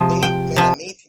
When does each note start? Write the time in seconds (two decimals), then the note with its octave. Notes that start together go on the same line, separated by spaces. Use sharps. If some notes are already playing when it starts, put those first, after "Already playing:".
Already playing: C3 F3 G#3
0.23 G5
0.56 C3 F3